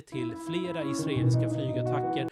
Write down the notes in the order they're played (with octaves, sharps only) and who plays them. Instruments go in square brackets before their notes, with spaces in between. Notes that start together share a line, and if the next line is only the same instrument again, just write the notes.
[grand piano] E4
E4
E4
E4
C#4
D#3
[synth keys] B2 [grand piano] E3
[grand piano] D#4
D#4
[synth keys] B2 [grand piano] D#4
[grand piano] F#4
E3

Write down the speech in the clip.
till flera israeliska flygattacker